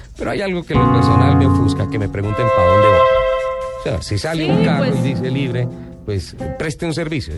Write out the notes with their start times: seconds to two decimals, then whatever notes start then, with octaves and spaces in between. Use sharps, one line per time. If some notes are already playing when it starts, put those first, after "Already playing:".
0.74 F#2 B2 D3 C#4 F4 F#4 G#4
2.28 C5 E5
4.48 B2 E3 F3 G#3 C4 D4
6.40 C4